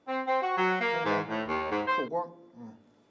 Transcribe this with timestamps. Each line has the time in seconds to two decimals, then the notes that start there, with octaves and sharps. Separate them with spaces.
0.08 C4
0.27 C4
0.42 F#4
0.57 F#3
0.81 A#3
1.05 G#2
1.29 A2
1.47 D#2
1.70 G#2
1.88 C5